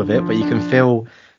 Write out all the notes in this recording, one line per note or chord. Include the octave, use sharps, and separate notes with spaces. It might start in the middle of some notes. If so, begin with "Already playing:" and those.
Already playing: D3
F3
D4